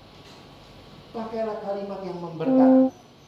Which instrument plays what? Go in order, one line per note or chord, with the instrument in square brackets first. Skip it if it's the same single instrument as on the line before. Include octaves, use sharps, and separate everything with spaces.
[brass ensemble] C4